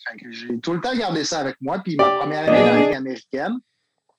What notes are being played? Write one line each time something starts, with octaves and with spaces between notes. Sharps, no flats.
G4 D5
A#2 A#3 B3 D4 G#4 D#5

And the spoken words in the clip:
J'ai tout le temps gardé ça avec moi. Puis ma première année dans la Ligue américaine,